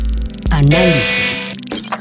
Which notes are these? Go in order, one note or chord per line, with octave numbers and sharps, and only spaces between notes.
A3 B3 B4 C5 E5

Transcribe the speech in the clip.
Análisis.